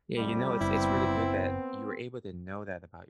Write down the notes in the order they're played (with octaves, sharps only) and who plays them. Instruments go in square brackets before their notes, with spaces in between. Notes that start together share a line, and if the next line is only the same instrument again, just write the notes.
[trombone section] C2 F2 [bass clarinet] G3
[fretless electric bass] F#1 [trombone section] B3 C4 [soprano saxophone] E4